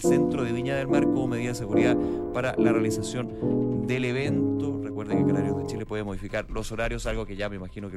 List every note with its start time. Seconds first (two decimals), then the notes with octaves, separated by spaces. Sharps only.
0.03 F2 F3 B3 D4
0.89 A2 F3 B3 D4
1.73 F2 F3 G#3 B3 D4
2.57 A2 F3 A3 D4
3.42 B2 G#3 D4
4.25 G#2 G#3 C#4
5.10 F#2 C#3 G#3 D4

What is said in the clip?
centro de Viña del Mar como medida de seguridad para la realización del evento. Recuerde que Canarios de Chile puede modificar los horarios, algo que ya me imagino que